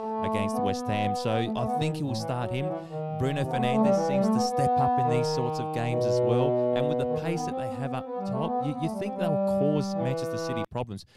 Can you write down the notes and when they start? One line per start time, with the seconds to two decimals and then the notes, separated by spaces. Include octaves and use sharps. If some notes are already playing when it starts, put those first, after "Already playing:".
Already playing: A3
0.53 B3
1.45 A3
1.55 A3
1.65 B3
1.76 D#3
2.02 A2
2.17 E3
2.37 F#3
2.58 F#3
2.67 E3
2.89 D#3
3.40 C3
3.50 B3
3.56 A3
3.60 B3
3.71 A3
3.81 G3
3.94 E3
4.08 G3
4.21 A3
4.35 B3
4.49 B3
5.04 D#3
5.85 B2
7.08 D#3
7.22 D#3
7.35 B3
7.49 C4
7.70 B3
7.90 C4
8.05 B3
8.18 G3
8.31 A3
8.45 B3
8.58 C4
8.73 B3
8.82 A3
8.92 G3
9.04 C4
9.13 G3
9.94 E3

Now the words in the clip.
against West Ham. So I think he will start him. Bruno Fernandes seems to step up in these sorts of games as well, and with the pace that they have up top, you, you think they'll cause Manchester City problems.